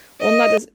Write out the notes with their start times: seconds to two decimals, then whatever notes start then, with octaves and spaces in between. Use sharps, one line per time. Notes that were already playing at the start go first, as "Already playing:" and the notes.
0.20 D#5